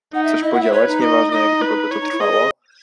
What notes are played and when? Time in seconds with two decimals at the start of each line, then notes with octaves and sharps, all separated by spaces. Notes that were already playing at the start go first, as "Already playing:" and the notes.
0.14 D#4 F#5
0.23 E5
0.42 E4 D#5
0.53 F#5
0.63 E5
0.72 B4 C#5
0.88 D#4
1.03 D#5
1.31 D#4 D#5
1.62 B4
1.90 E4 C#5
2.00 D#4
2.11 E4
2.20 G#4 D#5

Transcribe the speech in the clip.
coś podziałać, nieważne jak długo by to trwało.